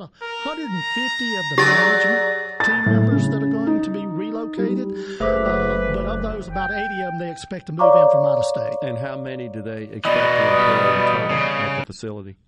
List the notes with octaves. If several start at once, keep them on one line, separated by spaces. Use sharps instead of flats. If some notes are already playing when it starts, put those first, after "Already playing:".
A#4
A#5
F#3 G4 G#4 D5 A6 A#6
A6
A2
C#3
D#4
G3
F#1 A3 G#4 B4 C5 E5 D6
G5
C#5 D5 F5 A#5 C#6 D6
B2 E3 D5 D#5
G3 B3
C#3